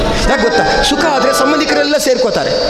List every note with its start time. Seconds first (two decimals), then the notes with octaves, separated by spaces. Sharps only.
0.23 B3 C4 D4 D#4 B4 D#5
0.52 G#2 G5 G#5
0.96 E3 F#3 B3 D4 F#4
1.15 C#2 A#2 B4 E5 F#5 D6
1.68 G#2 C3 A#4 F#5